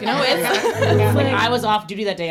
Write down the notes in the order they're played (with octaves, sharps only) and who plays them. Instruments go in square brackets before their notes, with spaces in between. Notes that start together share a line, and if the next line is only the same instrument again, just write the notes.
[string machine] B4
G#2 D#3 G#3 B3 A4